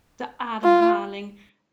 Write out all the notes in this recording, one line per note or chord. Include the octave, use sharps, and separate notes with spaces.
F4